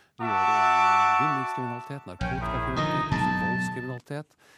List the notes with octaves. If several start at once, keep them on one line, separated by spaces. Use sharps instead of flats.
F#4 E5 F#5 A5 C#6 D6
A#1 C#4 G5
D#3 E4 G#4
D3 D#3 F3 D#4 D#5
B2 F#3 G#3 A5